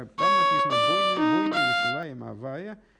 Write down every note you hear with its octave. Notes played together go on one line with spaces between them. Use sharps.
C#5
D5
D#4
F5